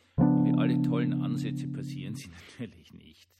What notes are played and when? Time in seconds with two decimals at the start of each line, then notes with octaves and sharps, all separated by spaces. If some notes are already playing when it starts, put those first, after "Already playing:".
0.18 C#3 F3 B3 D4